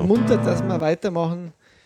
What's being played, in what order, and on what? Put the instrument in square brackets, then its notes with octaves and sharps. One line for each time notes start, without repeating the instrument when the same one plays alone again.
[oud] A#2 D3 [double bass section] E3 A3 B3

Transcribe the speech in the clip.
ermuntert, dass wir weitermachen,